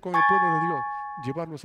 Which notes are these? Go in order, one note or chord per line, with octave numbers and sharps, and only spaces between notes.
G#5 C#6 G#6 A6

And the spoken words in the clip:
con el pueblo de Dios? Llevarlos